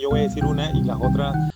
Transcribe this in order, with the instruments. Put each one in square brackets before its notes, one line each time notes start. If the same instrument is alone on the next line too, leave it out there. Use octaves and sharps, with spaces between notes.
[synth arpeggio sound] C#2 B2 G3 F5
C2 C3 D#3 F#3 G5
C#2 C3 E3 G3
C2 C3 D#3 G3 G5
D#3 F#5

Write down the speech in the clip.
Yo voy a decir una y las otras